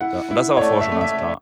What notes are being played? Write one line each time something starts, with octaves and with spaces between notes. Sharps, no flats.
E4 F#5
E4
C#5
A3 D5
E5
A3
E5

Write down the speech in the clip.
Da, und das ist aber vorher schon ganz klar.